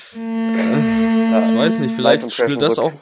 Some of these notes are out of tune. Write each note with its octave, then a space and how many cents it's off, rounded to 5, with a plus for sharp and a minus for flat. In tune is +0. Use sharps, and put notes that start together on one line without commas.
A3 +45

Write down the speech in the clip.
Äh, ja. Ich weiß nicht, vielleicht spielt das auch.